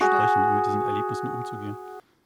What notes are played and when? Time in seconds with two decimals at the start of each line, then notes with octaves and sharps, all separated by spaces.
0.01 F#4 G#4